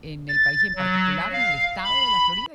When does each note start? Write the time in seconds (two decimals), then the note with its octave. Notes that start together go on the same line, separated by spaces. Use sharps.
0.29 A6
0.76 F#3
1.33 F5
1.84 B5